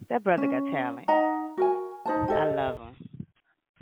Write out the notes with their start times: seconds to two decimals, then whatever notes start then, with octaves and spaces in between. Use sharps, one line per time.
0.37 C#4
1.08 D#4 D#5 F#5 A#5
1.57 F#4 A#4 G#5
2.06 D#4 C5 A5
2.28 G4 A4 D#5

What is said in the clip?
That brother got talent. I love him.